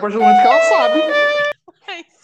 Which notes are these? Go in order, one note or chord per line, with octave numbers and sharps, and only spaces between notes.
F#5
E5
D#5
D5